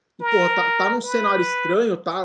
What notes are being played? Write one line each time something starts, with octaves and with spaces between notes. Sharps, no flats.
A#4
B4